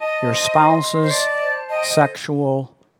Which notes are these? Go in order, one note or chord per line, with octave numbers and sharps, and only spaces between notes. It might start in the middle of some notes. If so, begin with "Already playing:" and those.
Already playing: D#5 A5
C5
C6
D#5
C5
D5 A5
C5
D#5 G5
D#5
A4